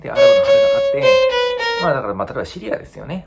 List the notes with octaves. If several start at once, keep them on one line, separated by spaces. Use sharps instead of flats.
C#5
C#5
C5
B4
A#4